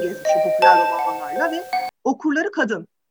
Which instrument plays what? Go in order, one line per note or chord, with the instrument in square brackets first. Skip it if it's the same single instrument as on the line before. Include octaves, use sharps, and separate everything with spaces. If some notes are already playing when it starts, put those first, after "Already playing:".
Already playing: [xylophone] C5
D#5 G5
C5 A5
F#5
C5
F#5